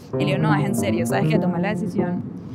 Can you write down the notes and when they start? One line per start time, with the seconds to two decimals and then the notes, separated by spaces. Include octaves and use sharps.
0.13 C3
0.20 D3
0.31 C3
0.40 D#3
0.49 D3
0.58 C3
0.68 A#2
0.78 G2
0.87 A2
0.96 A#2
1.09 C3
1.22 D#3
1.35 F3
1.98 F3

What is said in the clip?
Y le digo, no, es en serio, ¿sabes qué? Tomé la decisión